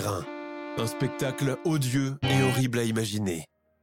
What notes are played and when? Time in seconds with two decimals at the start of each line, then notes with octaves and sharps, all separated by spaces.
0.17 D4 F4
2.23 G2 C3 C#4 G5